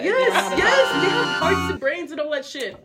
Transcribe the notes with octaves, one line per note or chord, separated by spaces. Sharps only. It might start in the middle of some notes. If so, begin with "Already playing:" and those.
G5 A#5 C6
G3 F4 A5 F6 F#6
D3 F3 A#4
F2 C#3 F#5 C#6 D#6